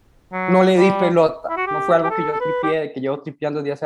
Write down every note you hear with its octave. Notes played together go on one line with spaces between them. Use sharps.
F#3
G3
E4
F#4
G4
G4
A4
A4
B4
G4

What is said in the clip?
No le di pelota, no fue algo que yo tripié, que llevo tripeando desde hace